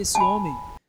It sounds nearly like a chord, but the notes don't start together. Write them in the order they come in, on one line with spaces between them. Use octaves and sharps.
A5 G#5 B5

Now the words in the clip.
esse homem